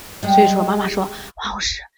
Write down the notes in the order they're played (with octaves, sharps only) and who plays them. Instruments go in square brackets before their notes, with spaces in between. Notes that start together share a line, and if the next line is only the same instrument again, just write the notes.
[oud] G3 G#3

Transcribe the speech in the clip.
所以说妈妈说王老师，